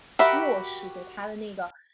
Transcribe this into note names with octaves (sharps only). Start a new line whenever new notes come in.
F#4 G4 A#4 E5 B5